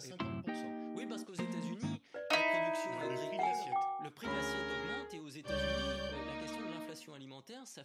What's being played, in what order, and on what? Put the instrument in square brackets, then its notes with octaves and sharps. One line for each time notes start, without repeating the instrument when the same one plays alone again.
[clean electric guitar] F#2 A2 C3 E4 C6
A#3 D#4 G4 D#5 G5
F3 A3 A#3 A#4 C5
G#2 D#3 A#3 E4
[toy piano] B4 D5
[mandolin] D#4 E4
[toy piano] F#4 A#4 D#5
F#5 G#5
G5 D6
[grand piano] D2 C#4 B5 [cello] G#4 [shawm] A#4
[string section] C#2 G3 C#5 D5 G6
A#3 D#4